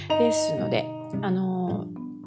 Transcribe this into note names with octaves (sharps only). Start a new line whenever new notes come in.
D#4 D#5 A#5 F7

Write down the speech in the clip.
ですので、あの、